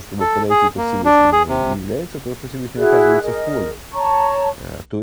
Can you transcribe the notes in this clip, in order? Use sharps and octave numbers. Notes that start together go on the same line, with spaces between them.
A4
G#4
A#3
D4
G#4
C3
E4 F#4 G#4 F#6
G#4 A#4 D#5
C#5 A5 A#5 C#6